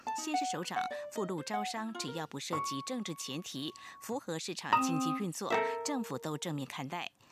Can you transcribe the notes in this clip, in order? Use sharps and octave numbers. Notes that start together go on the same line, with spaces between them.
A5
D#4
F#5
B4
F#5
D5
D#5
C5
F#5
E4
F4
A#4
C#6
C4 A#5 D#6 E7
A4 A#4 E5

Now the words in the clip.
先是首长赴陆招商只。要不涉及政治前提，符合市场经济运作，政府都正面看待。